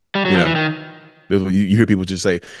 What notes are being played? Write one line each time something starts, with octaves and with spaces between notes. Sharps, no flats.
G3
F#3
F3
E3
D#3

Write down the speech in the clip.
You know, you, you hear people just say,